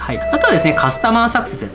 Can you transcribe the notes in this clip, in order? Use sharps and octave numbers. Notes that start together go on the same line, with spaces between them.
E5